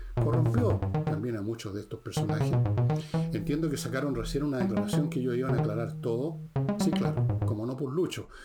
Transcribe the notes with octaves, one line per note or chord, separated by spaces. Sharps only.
B2
A#2
B2
A#2
G#2
G2
G2
D#3
D#3
D#3
D#3
C#3
B2
G#2
B2
D#3
E3
G3
G#3
E3
C#3
D#3
C#3
G#3
G3
G3
D#3
B2
G#2
G#2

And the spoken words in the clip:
corrompió también a muchos de estos personajes. Entiendo que sacaron recién una declaración que ellos iban a aclarar todo, Sí, claro, como no por Lucho,